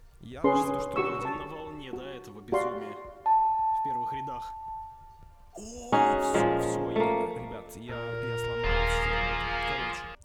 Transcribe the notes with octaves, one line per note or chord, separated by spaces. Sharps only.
C#4 G#4 B4 C6
F#4 G4 C#6 E6
A5
F#4
F#4 G4 D5 F5 C6
A5
C#4 D#4 F#4 G#4
A#2 F3 G#3
A3 A#3
A#2 A#4
D#1 A#3 F4 G#4 C5